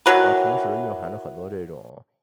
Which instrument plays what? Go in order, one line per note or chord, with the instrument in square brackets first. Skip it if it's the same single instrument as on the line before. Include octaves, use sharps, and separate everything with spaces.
[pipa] D#3 E3 F#3 B4